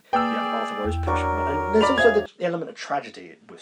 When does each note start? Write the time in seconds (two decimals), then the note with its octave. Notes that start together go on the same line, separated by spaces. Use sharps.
0.13 A#3 G#4 B4 D5 G5 E6
0.85 E2
1.07 F#3 D4 A#4 C#6
1.81 D5 B5 F7
1.98 G#4 C5 E5 F5 G#6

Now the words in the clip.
you have Arthur Rowe's push and run, and there's also the element of tragedy with